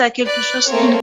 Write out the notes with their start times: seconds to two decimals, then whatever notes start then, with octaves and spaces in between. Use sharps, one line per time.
0.23 B4 D5 F#6
0.68 A3 A#3 C4 C#5